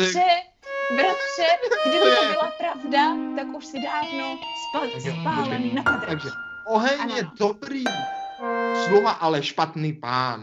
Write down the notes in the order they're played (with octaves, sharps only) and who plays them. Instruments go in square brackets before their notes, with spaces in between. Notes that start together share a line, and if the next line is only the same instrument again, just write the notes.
[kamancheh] C#5
D#5
[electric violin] C4 D#4
[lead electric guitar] F5
E4
A#5
A#4
E3
A#2
[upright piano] F6
[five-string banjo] G5
[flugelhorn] A#3 [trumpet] C5